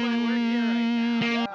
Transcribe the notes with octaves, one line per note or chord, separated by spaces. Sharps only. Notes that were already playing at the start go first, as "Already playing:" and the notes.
Already playing: A#3
A#3